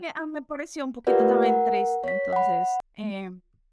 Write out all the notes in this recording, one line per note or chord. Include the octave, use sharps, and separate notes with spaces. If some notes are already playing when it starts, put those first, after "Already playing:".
F4 G4 A#4 B4 D5 F#5
A3
A#4 F#5
C#5 B6
F#5 B5